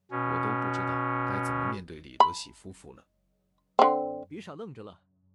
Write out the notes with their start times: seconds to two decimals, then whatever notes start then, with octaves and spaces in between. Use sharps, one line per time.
0.11 B2 C#4
2.20 B5
3.79 D3 C4